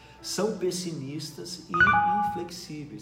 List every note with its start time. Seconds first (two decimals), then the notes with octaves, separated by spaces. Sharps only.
1.74 D#6
1.80 F#6
1.87 D6
1.93 G#5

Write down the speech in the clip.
são pessimistas e inflexíveis.